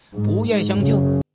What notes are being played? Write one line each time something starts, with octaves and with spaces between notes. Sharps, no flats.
G#2
G#2
F#2 C#3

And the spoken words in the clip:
不愿相救。